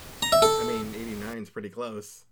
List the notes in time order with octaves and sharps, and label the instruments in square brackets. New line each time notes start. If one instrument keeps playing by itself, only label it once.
[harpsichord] A#5
E5
A4